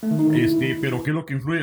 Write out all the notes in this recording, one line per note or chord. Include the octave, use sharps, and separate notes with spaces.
A3
D#3
D#4
D#3
E4